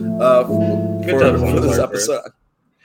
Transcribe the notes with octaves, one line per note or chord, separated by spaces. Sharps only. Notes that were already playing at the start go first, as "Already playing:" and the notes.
Already playing: A2 F3 A3
G#2 F3 A3 E4
E2 B2 B3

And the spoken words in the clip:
Uh, Good for, job, for this cinematographers. episode.